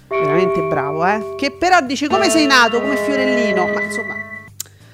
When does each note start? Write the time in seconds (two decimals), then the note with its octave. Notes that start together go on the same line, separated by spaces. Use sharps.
0.11 G4 E5 C#6 C#7 D7
2.10 A3 E5 F7
2.73 G#3 B6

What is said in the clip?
veramente bravo, eh? Che però dice come sei nato, come Fiorellino, ma insomma.